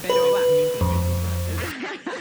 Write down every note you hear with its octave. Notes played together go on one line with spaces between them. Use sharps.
B4
F2